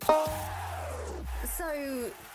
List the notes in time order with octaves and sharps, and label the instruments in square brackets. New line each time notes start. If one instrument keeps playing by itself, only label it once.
[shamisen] D#4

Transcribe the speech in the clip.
So,